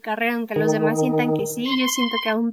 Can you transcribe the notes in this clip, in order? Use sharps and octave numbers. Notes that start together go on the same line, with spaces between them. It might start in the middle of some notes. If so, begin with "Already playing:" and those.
D#3
C6